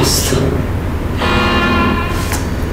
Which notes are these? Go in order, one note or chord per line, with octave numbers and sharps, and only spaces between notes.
F#3 G#3 B3 F4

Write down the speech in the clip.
Azt.